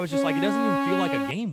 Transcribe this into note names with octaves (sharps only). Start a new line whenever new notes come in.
C#4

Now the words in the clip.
was just like, it doesn't even feel like a game